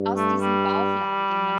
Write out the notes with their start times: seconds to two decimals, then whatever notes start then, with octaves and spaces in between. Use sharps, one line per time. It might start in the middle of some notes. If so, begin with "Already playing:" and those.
Already playing: G2
0.16 A3
0.41 G3